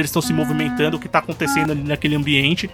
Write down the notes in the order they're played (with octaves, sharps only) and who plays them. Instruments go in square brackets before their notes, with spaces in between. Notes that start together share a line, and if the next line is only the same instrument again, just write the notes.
[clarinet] B3
C#4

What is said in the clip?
eles estão se movimentando, o que tá acontecendo ali naquele ambiente.